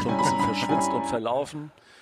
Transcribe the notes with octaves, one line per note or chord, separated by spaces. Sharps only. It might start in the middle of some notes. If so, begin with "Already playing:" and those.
Already playing: G2 A#5 B5
G3 C#4 E4 G#5
B5
A#5
G2 B5
G3 C#4 E4 G#5